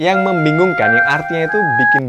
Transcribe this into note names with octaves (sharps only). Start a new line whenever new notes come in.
F5
G5
G#5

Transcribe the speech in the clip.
yang membingungkan, yang artinya itu bikin